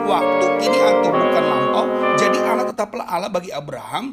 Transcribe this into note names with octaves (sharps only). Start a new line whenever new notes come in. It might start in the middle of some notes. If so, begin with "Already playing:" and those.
Already playing: D3 G3 A#3
C#5
C5
B2 G#3 C4 C#5
D5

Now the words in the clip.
waktu kini atau bukan lampau, jadi Allah tetaplah Allah bagi Abraham